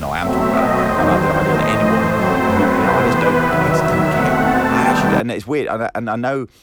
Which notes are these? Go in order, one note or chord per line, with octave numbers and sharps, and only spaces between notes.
B2 F#3 A3 C4 E5
D#5
E2 D#3 F#3 C5
C5
A2 E3 A3 D#5
C5
F#2 F#3 A3 C4
B4
C3 E3 B3 C5
B4
E2 D#3 F#3 E5
E5
B2 A3 C4 F#5
A5
C3 D#3 G3 B3 G5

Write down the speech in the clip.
No, I am talking about it about the idea that anyone who you know, I just don't, I just don't care. I actually, and it's weird, and I, and I know